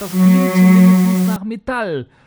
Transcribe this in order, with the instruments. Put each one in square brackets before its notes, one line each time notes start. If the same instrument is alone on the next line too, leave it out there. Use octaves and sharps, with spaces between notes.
[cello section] F#3